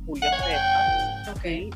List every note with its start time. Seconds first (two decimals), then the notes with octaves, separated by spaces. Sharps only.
0.22 F#5
0.33 C#5
0.43 G#5
0.54 G5